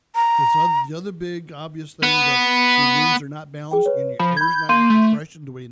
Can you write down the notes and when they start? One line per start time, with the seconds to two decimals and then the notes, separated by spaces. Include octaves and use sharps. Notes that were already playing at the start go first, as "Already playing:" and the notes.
0.15 A#5
2.03 B3
3.71 G#4 G5
3.86 B4 C#5
4.19 F3 B5
4.37 B5 G6 G#6
4.69 A#3 C6 G6 D#7
4.90 A3